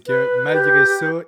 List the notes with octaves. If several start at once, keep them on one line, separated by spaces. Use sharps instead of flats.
B4
G4